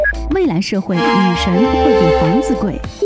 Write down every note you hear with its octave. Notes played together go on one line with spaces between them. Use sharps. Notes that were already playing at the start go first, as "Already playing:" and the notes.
A#3 G#5 C6
C4 A4